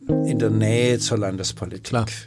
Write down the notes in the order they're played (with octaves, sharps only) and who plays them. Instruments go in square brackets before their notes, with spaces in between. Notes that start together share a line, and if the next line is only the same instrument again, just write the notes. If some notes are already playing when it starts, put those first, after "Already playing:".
[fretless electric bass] D#3 C4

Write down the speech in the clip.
in der Nähe zur Landespolitik. Klar.